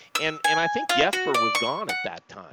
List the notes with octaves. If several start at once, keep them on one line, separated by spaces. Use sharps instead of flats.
E6
G#5
F4
F#4
D5
C#6
F#5